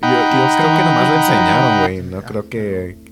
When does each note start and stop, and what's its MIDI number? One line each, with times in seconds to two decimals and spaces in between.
0.03 1.86 63
0.03 1.86 78
0.03 1.86 79
0.03 1.86 82
0.03 1.86 83